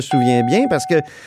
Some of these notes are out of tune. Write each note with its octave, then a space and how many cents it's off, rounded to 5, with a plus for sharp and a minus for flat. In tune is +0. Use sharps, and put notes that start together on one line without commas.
F#5 +25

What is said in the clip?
souviens bien, parce que